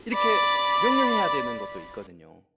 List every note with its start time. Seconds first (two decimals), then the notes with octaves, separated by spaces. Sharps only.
0.14 D5 B5